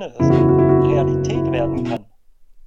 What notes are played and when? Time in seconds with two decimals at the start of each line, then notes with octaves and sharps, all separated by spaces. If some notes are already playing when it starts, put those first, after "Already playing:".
0.20 F#1 E2 C#3 E4
0.30 F#4
0.39 E4
0.49 F#4
0.59 E4
0.69 F#4
0.78 E4
1.35 E4
1.76 B2